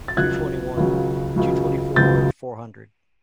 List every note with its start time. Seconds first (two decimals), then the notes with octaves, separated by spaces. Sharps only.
0.08 A6
0.17 C#2 C#3 F#3 F#6 G#6
0.77 C#2 C#3 F#3
1.36 C#2 C#3 F#3
1.96 C#2 C#3 F#3 G6 A6